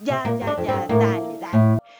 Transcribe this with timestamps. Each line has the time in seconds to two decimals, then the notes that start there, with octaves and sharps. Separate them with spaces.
0.10 C3
0.25 A#2 A#3
0.41 G2
0.47 D4
0.57 F2
0.69 C4
0.73 G2
0.89 A2 A#3
1.53 A2